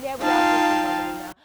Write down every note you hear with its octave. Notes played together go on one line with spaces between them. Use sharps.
D#4 F4 F5 G5 A5